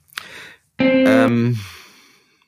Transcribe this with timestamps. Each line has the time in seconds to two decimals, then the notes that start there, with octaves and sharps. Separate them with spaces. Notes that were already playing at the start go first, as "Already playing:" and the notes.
0.80 C4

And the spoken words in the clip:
Ähm,